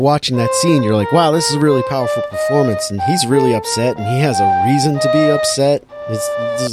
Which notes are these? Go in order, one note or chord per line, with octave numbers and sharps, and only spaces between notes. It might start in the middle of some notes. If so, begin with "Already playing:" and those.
C5
A#4
A#4
C5
D5
D#5
G5
A4
A#4
F5
G5
D#5
D5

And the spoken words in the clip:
watching that scene, you're like, wow, this is a really powerful performance. And he's really upset and he has a reason to be upset. It's, there's